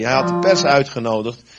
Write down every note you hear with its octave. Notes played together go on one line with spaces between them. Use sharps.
G3
F3
G3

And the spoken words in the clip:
Hij had de pers uitgenodigd.